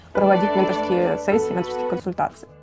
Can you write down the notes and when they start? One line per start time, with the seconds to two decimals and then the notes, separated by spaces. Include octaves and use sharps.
0.15 A3 D4 A4 B4 D5
1.31 B3 F#4 A4 B4